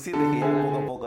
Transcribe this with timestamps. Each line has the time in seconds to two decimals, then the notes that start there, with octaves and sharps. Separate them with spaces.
0.13 D3 A4
0.42 D3 G#4